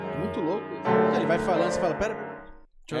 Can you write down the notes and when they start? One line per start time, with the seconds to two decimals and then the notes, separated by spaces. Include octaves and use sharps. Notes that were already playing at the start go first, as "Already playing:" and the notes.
Already playing: F#2 D#3 G#3
0.85 G#1 F#2 D3 F#3 A3 G4 A4
1.56 C5 D5